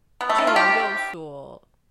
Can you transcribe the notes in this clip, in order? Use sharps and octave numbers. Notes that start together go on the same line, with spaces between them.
B3
A3
D#3
F4
G4